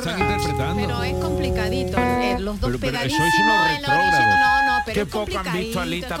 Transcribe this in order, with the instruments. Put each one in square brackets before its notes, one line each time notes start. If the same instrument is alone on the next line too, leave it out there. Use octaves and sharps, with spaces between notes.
[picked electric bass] E1 D4 [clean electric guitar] G#4
[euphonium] F#3
[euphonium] A#2 [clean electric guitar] B3
[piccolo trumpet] A5
[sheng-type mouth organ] G#5